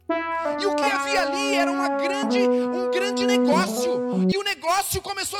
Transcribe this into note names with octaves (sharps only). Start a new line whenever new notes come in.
E4
D4
C#4
A3
B3
F#3
G3
A3
B3
F#3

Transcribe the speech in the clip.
E o que havia ali era uma grande, um grande negócio, e o negócio começou